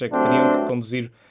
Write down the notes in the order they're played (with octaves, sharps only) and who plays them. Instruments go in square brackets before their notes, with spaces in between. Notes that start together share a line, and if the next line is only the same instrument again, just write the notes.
[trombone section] G2 D3 F#3 A3 C4 D4